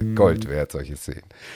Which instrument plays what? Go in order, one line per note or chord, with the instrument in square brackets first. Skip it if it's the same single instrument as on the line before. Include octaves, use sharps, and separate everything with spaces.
[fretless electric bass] A2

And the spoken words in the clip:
Gold wert, solche Szenen.